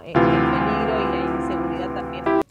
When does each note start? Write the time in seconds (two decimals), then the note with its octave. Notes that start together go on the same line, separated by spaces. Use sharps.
0.14 D2 C3 E3 F4
2.26 E4 G4